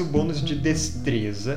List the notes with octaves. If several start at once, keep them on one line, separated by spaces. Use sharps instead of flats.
G2 C#3 G3
E1 D3
E3
E2
E3
E1
B2